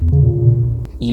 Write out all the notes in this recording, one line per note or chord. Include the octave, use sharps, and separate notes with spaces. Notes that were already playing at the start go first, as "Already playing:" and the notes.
E2
C#3
A#2